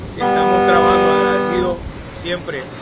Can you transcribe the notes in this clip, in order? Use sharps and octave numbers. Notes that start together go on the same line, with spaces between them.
G3 B3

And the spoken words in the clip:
estamos trabajando agradecidos siempre